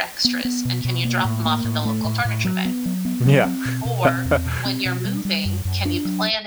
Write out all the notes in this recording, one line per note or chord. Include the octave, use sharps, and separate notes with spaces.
B3
B3
B2
B2
A#3
A2
A#3
A2
A3
A2
A2
F#3
B3
F#3
B3
F#3
C4
B2
B2
C4
E2
B2
C4
B2
G3
G3
F#2
F#2
D4
F#3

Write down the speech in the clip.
extras and can you drop them off at the local furniture bank? Yeah. or when you're moving, can you plan